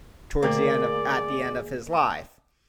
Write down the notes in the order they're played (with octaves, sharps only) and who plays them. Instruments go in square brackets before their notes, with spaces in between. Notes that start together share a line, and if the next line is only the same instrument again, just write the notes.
[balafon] D3 A3 A#4 [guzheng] A#3 [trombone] G#4 [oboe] D5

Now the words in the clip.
towards the end of at the end of his life.